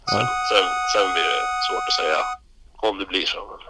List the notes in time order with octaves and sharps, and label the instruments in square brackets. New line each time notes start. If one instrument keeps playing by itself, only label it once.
[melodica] F#5 D#6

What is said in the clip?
Sen, ja. sen, sen blir det svårt att säga om det blir så.